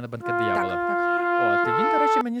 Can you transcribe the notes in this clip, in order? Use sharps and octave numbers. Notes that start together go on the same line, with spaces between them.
F4
F4
F4
A4